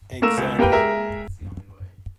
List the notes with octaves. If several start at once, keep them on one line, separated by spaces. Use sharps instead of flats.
A3 A#3 A#4 E6 E7
C#2
A#3 G4 A#4 B4 G5
G#3 A#4 E5